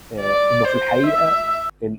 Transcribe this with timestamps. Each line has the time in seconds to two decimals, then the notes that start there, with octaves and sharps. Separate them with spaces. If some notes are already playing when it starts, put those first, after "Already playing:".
0.22 D5
0.65 C5
1.07 E5